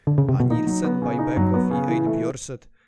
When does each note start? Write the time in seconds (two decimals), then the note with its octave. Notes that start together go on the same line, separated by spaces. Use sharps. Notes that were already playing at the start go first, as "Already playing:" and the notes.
0.07 D3
0.18 C#3
0.29 C3
0.40 B2
0.50 A#2 D#4
0.67 F#3
0.84 B3
1.02 C#3
1.19 D#4
1.37 G2 F#3
1.54 B3
1.71 C#3
1.88 E3
2.06 A3